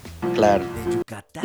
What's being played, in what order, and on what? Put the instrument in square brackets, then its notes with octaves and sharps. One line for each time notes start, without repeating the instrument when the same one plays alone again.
[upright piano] C2 A#2 F3
A#2 F3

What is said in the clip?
Claro. de Yucatán?